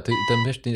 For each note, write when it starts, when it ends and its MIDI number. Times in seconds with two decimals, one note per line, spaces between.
0.11 0.42 83